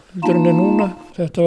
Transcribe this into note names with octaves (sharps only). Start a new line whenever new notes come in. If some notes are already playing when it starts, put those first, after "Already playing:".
A#3 D#4 F4 A5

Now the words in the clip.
heldur en er núna. Þetta,